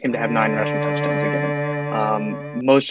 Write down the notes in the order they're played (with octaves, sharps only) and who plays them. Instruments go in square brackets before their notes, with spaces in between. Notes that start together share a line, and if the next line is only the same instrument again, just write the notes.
[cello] D3 D5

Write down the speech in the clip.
him to have nine rushing touchdowns again. Um, most